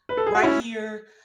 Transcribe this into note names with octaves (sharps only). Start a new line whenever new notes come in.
B4
A4
G#4
F#4
C#4 E4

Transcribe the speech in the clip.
right here,